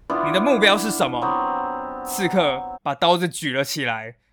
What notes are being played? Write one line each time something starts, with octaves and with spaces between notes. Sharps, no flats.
E3 B3 D4 F4
F#3 B3 C4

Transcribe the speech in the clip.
：“你的目标是什么？”刺客把刀子举了起来。